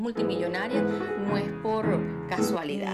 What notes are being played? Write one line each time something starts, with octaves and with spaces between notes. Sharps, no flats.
G#2 E3 G#3 B3 A4
G#4
C#5
B4
G#2 E3 G#3 B3 B4
A4
F#4
G#4
E2 C#3 G#3 G#4
E2 C#3 G#3
A2 G#3 B3 A4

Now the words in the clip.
multimillonarias, no es por casualidad.